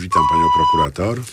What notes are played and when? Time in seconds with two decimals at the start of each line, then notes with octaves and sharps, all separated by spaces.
0.12 C#6
0.16 B5